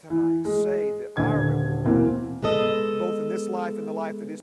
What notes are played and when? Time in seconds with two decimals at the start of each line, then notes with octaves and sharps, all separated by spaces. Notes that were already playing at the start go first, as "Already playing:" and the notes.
0.10 E3
0.45 G#3
1.17 D#1 D3 G#6
1.85 B2 E3 A#3 C4
2.43 G#3 B3 A4 D#5